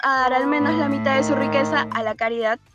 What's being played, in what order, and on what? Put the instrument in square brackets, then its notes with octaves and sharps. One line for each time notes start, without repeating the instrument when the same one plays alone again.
[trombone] B3
[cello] A2
[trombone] D#3